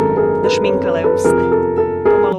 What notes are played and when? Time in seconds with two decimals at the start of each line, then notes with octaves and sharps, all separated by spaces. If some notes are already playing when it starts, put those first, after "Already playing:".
Already playing: G#1 F#2 D#3 G#3 A4 A#4
0.17 G#4 A#4
0.44 A4 B4
0.64 B4 C#5
0.84 B4 C#5
1.04 A4 B4
1.24 F2 C3 F3 G#4 A#4
1.52 A4
1.78 A4
2.05 G#4 A#4